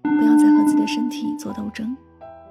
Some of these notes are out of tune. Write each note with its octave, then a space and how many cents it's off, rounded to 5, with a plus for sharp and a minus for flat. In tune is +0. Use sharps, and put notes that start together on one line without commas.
D4 +30
D4 +15